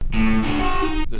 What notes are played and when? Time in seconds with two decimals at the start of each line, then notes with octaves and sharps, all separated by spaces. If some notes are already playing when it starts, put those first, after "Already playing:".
0.14 A2
0.44 D4 F#4
0.59 G4 F#5
0.82 D#4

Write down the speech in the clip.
and the